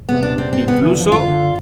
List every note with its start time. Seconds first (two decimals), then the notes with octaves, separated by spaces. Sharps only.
0.09 C3 B3
0.23 D4
0.38 C4
0.53 C4
0.68 B3
0.82 E3
0.93 D3
1.00 F3
1.05 E3
1.12 D3 F4
1.27 D3